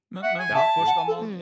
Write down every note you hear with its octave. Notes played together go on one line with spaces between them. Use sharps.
E5 F#5
G#5
E5 A5
F#5
G#5
A4